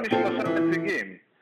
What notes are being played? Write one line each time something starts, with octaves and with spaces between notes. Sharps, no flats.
C4 F4 A4 C5
E3